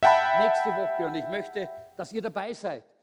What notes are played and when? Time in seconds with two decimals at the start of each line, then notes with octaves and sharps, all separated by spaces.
0.03 E5 F#5 G5 A5 B5